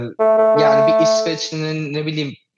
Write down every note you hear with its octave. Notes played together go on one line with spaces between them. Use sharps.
A3
A3
A3